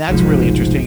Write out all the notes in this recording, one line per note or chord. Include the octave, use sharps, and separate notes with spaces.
F1 B1 G#2 F3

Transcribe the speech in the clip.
that's really interesting.